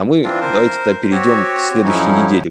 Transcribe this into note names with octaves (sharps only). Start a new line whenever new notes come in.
E3 C4 D4 F4
A#4 C5
C4 F#4 G4 C#5
F2 F3 F#3 C#4 D#4 E4